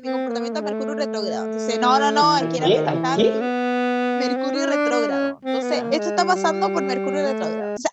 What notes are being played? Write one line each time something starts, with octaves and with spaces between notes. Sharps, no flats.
C4
A#3
A3
G#3
A3
E3
E3
D#3
D#3
D#3
E3
A3
B3
C4
C#4
D4
D4
C#4
C4
B3
A#3
G#3
G3
G3
A3
G#3